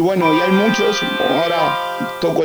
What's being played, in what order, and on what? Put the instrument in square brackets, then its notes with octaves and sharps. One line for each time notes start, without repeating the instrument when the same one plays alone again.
[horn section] F3 G4 [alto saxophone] G5 [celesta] B5 D7
[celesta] D#5 B5 C6 [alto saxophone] F5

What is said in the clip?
bueno, y hay muchos, ahora toco